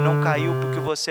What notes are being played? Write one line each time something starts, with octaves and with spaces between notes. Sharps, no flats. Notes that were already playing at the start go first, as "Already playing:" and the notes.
Already playing: D3
C3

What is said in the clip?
não caiu porque você